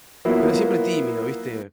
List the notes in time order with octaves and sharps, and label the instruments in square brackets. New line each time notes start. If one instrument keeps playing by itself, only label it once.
[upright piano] F#3 A#3 B3 E4 F4